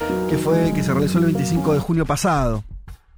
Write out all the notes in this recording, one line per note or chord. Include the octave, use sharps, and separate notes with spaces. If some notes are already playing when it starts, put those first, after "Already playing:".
Already playing: E2 A#3 D#4 A#4
F#3
D#3
G#3
F#2
F#2
F#3
A#3
C#4